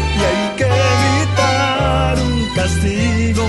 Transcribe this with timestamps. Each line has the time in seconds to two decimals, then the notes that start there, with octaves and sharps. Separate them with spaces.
0.17 G#3 D#4 E4
0.69 C#4 F#4 G#4
1.36 C5 F#5
1.74 F3 G#3 A#3